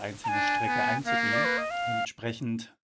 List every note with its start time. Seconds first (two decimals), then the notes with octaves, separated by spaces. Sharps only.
0.24 A#5
0.28 D4 G#5
0.67 B3
1.06 A#3 F5
1.32 D5
1.45 B4
1.58 D#5
1.70 F5